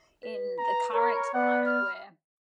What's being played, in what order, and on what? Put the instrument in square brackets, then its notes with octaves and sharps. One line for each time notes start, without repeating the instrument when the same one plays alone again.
[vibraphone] B4
[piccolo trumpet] A#5
[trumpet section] A#4 [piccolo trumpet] C#5 [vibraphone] B5
[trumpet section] B3 B4 D5 [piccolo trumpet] F#5
[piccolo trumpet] F6